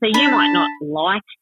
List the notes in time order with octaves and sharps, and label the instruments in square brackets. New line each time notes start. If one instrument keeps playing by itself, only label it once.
[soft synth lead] D4 [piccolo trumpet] A5 [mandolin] B5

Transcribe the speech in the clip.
So you might not like